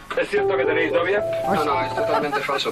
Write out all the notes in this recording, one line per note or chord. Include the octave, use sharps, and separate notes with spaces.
G4
A4
C5
E5
G5
A5
E5